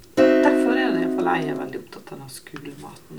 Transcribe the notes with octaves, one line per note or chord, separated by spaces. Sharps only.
C4 D#4 F#4 E5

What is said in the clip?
derfor er det iallfall jeg er veldig opptatt av den skolematen.